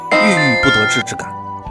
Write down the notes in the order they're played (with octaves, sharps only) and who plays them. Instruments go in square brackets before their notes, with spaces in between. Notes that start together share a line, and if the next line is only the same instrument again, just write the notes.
[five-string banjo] F3 C4 D#4 [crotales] C7
[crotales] A6
F6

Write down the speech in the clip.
郁郁不得志之感。